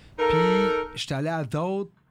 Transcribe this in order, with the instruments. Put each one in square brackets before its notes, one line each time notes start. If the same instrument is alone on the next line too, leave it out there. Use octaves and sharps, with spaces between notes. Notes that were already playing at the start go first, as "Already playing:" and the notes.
[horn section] D#4 A4 A#4